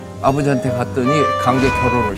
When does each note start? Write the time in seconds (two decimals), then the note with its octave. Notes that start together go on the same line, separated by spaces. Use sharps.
1.04 D5
1.54 B4